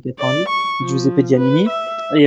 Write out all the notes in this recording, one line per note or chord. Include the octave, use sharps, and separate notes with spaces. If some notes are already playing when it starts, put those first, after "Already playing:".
D5
C#6
F3
B4
E5